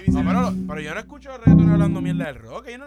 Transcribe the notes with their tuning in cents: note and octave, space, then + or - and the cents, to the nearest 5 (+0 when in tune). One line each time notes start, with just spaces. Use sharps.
F#3 +10 C4 +0
E3 +0 G3 +0 C4 +35